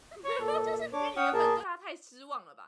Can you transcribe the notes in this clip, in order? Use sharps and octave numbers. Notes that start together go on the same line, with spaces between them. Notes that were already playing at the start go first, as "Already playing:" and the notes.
C#5
A#2 A4
D4 C#5 D6
C#4 F#5 G5 D#6
A#2 G#4 A#4 A5